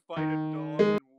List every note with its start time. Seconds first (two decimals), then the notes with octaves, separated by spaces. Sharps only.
0.16 D#3
0.79 G#3